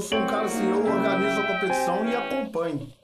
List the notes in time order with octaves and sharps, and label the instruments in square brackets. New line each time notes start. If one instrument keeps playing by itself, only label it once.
[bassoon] C2 [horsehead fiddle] C4 [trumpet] F#4 [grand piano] C#5 D7 F#7
[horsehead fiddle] A#3 D#4
[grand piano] C#3 G3 [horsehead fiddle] E5 [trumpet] G5
[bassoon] C4 [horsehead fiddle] G4 [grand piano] G#5
[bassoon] E3 [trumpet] C#4